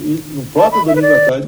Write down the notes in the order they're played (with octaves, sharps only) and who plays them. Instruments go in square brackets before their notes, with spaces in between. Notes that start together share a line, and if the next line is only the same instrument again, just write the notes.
[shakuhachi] A5
B5
E5
B4
D5